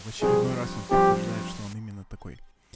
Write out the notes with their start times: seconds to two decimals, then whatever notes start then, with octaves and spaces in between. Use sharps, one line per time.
0.22 G2 F3 C4 G#4
0.91 G2 F3 C4 G4